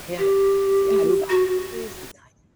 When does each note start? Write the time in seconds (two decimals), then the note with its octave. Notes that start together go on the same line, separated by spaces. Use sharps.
0.18 G4
1.30 F#4